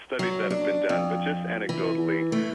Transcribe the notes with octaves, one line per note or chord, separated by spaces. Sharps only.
F#3
D4
F2
E3
A3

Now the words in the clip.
studies that have been done, but just anecdotally,